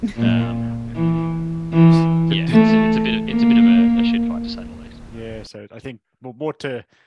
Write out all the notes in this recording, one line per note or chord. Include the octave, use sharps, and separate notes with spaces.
A#2
E3
E3
A3
A#3